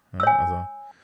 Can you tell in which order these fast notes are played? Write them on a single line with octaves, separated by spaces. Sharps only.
E6 C#5 G#5